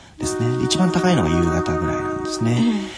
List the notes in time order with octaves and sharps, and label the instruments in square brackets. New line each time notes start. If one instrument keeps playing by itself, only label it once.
[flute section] D#4 F#4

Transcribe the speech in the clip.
ですね。で一番高いのが夕方ぐらいなんですね。